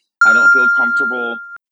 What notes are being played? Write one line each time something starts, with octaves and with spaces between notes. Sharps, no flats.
F6